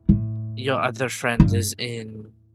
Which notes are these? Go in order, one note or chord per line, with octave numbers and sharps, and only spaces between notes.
A2
G2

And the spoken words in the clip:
your other friend is in